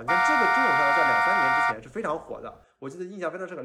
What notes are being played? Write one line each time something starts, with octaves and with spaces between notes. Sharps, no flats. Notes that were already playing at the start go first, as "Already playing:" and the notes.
F5 F#5 A#5 D6